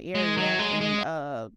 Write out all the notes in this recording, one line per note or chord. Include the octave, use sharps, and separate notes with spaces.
G#3
F#3
G#3
G#3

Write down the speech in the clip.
area and uh,